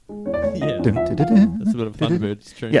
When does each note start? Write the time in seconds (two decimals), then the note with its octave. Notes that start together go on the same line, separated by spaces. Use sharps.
0.09 G#3
0.26 E2 C#5
0.34 D5
0.42 A3 C#5
0.61 F3 D#5
0.79 E2
0.96 F3 E5
1.14 F3
1.20 F5
1.31 E2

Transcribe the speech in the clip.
Yeah, that's a bit of dun, dun, Thunderbirds tune Yeah.